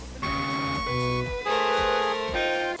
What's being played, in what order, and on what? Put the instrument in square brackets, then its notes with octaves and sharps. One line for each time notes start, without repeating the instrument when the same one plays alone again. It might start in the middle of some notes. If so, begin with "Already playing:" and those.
[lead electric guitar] D#2 C#3 [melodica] C#6
[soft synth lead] B2 [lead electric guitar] B4
[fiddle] A3 A#4 [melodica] G#4 [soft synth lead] C5
[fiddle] D#4 [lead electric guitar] F4 [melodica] G5